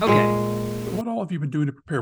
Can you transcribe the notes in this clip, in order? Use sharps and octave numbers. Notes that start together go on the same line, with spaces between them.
A#2 G#3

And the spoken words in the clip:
Okay. What all have you been doing to prepare?